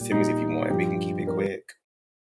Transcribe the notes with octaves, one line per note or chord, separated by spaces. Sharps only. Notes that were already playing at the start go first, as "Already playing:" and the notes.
Already playing: A#2 G3 G4
A#2 G3 D#4
G2 F3 G4
F3 A#4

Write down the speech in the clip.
semis if you want. If we can keep it quick.